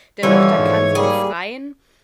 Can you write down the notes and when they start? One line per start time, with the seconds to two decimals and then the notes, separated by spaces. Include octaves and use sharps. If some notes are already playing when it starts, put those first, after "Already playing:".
0.23 B2 D3 E3 F3 G3 C#5
0.58 G#2
0.95 G3 A#3 G#4